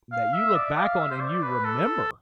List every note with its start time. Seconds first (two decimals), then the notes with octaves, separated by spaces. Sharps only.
0.12 F5
0.33 E5
0.55 D5
0.77 F5
0.99 E5
1.11 C5
1.20 D5
1.42 B4
1.64 A4